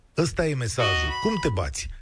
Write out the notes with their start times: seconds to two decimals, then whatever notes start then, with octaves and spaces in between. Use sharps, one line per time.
0.79 F#4 D#5
1.09 B5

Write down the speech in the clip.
Ăsta e mesajul. Cum te bați?